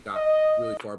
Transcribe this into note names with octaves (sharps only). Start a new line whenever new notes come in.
D#5